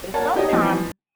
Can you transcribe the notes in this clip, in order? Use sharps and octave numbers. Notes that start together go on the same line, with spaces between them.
A#4 C#5 F#5 A5
D#4 G4 C#5 D#5
E3 F3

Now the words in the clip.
that sometimes